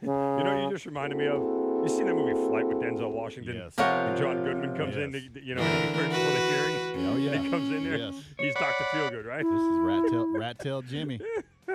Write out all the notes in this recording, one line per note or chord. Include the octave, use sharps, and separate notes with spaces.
C#3
A#3 C4 E4 F#4 G#4 A4
C3 F3 F4 A#4 C#5 F#5
D3 E3 A#4
F#4 B4
C#4
C#5
C#5 D5 F#5 B5
E4